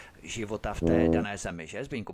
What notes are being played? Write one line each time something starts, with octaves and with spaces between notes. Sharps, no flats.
E2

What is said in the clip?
života v té dané zemi, že Zbínku?